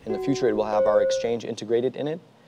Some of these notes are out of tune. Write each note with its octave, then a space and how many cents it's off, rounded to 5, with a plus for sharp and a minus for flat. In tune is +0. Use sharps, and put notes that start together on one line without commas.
F#4 +20
C5 +20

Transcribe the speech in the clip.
In the future, it will have our exchange integrated in it.